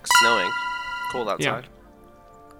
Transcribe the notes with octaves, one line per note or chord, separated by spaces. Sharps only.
B5 F6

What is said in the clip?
like snowing, cold Yeah. outside.